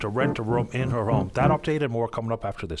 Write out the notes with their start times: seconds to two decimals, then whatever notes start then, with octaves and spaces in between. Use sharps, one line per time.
0.21 C3 F3 A3 D4 F4
0.49 C#2 C3 F3
0.79 C#2 C3 F3
1.10 C#2 C3 F3
1.40 C#2 C3 F3